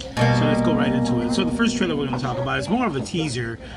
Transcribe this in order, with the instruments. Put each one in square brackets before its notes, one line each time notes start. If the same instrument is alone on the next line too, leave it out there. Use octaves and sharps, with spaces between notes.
[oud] B2 G3 A#3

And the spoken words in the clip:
so let's go right into it. So the first trailer we're gonna talk about is more of a teaser